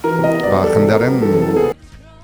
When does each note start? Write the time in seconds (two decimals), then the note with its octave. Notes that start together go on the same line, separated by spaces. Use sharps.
0.04 E3 A#4
0.18 C3
0.24 D#5
0.33 B3
0.43 G3 D5
0.63 E3 A4
0.77 C3
0.92 B3 A#4
1.07 G3
1.22 E3 A4
1.37 C3
1.42 A4
1.51 B3
1.57 G#4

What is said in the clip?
ba, jendearen